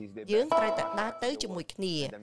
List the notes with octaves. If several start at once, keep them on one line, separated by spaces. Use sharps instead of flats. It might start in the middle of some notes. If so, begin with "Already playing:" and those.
E4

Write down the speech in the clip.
យើងត្រូវតែដើរទៅជាមួយគ្នា